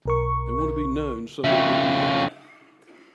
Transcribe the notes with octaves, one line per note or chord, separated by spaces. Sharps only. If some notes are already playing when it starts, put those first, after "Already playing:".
B1 A#4 C#6
F2 C#3 E5